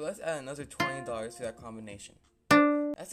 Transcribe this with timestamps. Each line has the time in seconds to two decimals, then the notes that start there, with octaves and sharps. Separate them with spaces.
0.80 F4
2.51 D4